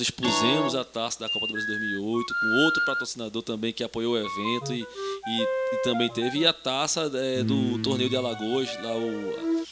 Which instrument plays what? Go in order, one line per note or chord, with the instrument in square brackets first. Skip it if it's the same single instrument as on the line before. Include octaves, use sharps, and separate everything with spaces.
[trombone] E3 [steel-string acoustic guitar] D4 A#5 [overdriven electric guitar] C#5
[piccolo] F7
G#6
C#6
F6
[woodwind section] C#6
C6
C#3
B4
G4
G5
C5
F5
A#2
G5
F#3
[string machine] A2
C#6
F#5
D5
A#4
E4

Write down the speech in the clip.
expusemos a taça da Copa do Brasil de 2008 com outro patrocinador também que apoiou o evento e, e, e também teve. E a taça eh, do torneio de Alagoas, lá o